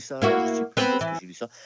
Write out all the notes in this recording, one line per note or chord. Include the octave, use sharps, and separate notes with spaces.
A#3 E4 F#4
B3 C4 B4
E3